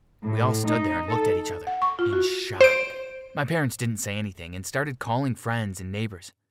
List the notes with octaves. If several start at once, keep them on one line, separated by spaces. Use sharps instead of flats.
A2
D#4
A4
F#5
C#6
F4
F#4
C5 D7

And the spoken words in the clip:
We all stood there and looked at each other, in shock. My parents didn't say anything and started calling friends and neighbors.